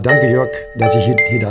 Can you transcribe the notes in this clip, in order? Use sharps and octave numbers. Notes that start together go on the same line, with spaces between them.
A4 D5 G5 A#6
A4 D5 G5
C7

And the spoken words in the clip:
danke Jörg, dass ich hier, hier da